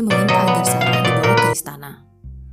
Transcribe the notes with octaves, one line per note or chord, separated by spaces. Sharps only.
B2 D5
F#3 D#5
B3
B2
F5
B2
D#5
A#2 D5
A#2 A#4
B4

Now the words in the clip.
meminta agar Sarah dibawa ke istana.